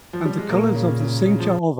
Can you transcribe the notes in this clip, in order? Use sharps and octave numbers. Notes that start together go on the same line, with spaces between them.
F3
G3
G#3
A#2 A#3
C#3
C#3
C#3
F3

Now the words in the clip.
and the colors of the cincture of